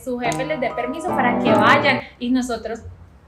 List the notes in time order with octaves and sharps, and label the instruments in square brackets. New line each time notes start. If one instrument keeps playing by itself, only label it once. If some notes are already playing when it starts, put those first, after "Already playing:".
[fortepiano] D#3 G5 [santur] B4
[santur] D#5
[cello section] B2 G3 [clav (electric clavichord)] A3 E4 A4 [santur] C4 D5
[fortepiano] A1 A2 [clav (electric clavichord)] D4 D#4 [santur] G#4 A4 D5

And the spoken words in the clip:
su jefe les dé permiso para que vayan y nosotros,